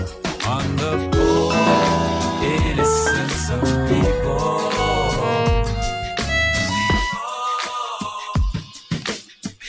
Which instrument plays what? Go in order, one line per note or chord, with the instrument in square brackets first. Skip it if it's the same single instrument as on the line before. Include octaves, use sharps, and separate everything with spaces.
[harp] C#4 F#4
[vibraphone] E4 G#4
[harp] A2 E6 [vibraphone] B5
[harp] E2 G2
[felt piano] A4
G6
C3
F#2
B4
[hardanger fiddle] F#5
A#3
F5
E5
B5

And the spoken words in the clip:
on the poor innocence of people.